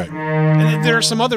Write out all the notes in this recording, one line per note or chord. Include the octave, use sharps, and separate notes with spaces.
D#3